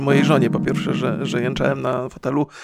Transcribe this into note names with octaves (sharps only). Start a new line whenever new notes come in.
D3 D#3 F#3 G#3 A#3 D#4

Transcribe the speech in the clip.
mojej żonie. Po pierwsze, że, że jęczałem na fotelu,